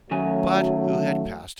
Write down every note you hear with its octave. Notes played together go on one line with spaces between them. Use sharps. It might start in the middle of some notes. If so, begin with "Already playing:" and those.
D#3 F#3 A3 C#4 G#5